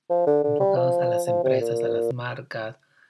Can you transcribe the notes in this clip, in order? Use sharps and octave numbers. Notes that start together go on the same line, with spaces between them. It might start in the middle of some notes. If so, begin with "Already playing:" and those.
F3
D3
D3
G3
F3
F3
C3
A#2